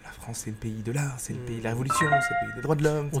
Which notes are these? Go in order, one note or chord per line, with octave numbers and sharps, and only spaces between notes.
E6
C6
A#6
F6
F5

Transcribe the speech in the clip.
France, c'est le pays de l'art, c'est le pays de la révolution, c'est le pays des droits de l'homme.